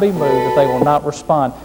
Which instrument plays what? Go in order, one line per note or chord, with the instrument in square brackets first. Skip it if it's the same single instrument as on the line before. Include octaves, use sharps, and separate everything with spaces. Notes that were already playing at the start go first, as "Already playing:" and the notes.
[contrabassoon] B2 [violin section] A4 B4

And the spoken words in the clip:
be moved, that they will not respond.